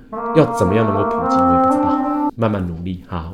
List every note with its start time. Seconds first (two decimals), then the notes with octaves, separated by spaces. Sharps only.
0.12 A3
0.17 A#3
0.43 A#3
0.69 A3
0.94 A#3
1.20 C4
1.71 D4
1.88 C4
2.04 D4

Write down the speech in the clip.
要怎么样能够普及，我也不知道，慢慢努力哈。